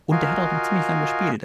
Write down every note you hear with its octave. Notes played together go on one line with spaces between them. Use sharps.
F4 F#4 A#4 D#5 F5 G#5